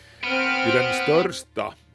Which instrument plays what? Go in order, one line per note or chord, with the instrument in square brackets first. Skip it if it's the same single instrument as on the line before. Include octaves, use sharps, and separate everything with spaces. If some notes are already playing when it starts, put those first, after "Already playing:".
[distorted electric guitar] B3 [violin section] C4 F6 D7